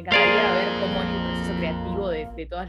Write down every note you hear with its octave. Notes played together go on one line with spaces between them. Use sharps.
F2 A#3 G#4 A#4 C5 D5 F5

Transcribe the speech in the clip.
encantaría ver cómo es el proceso creativo de, todas